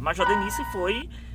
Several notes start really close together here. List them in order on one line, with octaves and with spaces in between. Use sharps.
B5 F#6 A#5